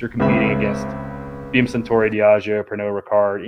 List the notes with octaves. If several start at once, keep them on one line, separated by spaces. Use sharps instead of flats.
C#2 C#3 C4 E5 B5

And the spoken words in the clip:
You're competing against Beam Suntory, Diageo, Pernod Ricard.